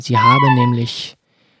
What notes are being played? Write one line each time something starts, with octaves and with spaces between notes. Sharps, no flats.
B5
C6
C#6
B5
A5
B5